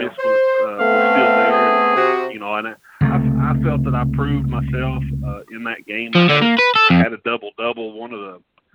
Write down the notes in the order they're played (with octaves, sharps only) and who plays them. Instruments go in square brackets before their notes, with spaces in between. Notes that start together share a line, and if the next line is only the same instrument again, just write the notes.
[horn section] C5
[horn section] A3 B3 C4 [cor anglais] F5
[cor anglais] G#4
[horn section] C3 F#4
[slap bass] C#2 C3 A3
[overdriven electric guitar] F3
D3
A#3
B4
A4
F2